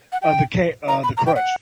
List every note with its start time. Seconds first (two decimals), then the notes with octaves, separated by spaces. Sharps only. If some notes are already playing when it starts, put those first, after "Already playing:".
0.12 F#5
0.22 G5
0.88 A#5
1.04 B5
1.17 A#5
1.27 G5
1.36 F#5